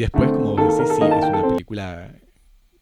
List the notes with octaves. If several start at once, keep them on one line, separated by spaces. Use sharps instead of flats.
D3 A3 C4
D#3 A#3 A4
A4
A#4
A4
D#3 A#3 D#5
A5
G5
A4
C4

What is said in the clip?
después, como vos decís, sí, es una película